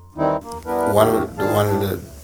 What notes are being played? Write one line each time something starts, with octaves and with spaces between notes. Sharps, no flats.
D#3 E3 G3 C4 D#4 E4
A#3
G3 B3 D4 E4 A#4 B4
E2 D#3 F#4 G4
A#2 D#3 G3 G#4 F5 A5
A2 D4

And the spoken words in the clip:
One of the, one of the